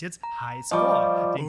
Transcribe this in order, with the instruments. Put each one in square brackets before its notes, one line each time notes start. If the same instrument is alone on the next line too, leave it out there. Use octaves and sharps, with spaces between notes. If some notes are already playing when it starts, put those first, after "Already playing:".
[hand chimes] A#5
[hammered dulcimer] F3 G3 [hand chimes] D#5 C#6 D6